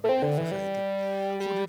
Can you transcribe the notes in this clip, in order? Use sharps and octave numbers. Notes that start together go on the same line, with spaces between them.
A3
C4
D3
E3
G3
G3